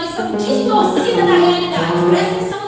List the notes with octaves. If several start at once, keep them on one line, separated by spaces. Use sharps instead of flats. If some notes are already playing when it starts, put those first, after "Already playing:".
A3
G#3
C4
B3
F#3
F3
F3
E3
F3
F3
F#3